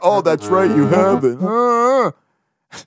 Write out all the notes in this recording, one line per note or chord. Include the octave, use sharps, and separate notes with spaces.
C#3
B2
G#2
A3
G#3
F#3
G#3
B3
F#3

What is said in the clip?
Oh, that's right, you haven't. Uh.